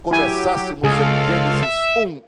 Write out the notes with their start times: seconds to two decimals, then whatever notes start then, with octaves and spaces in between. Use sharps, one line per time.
0.11 F#3 E4 G4 G#5
0.84 C#2 F4 G#4 A4 F5
1.63 E5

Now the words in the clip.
começássemos em Gênesis 1,